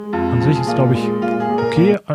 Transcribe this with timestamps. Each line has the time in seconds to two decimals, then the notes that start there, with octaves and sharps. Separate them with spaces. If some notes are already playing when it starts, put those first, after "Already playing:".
Already playing: G#3
0.13 F2 F4
0.40 F3
0.55 G#4
0.67 A#2 F4
0.95 G#3
1.22 A#2 F4
1.40 G#4
1.49 A#2
1.58 A#4
1.76 A#2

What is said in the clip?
an sich ist, glaube ich, okay.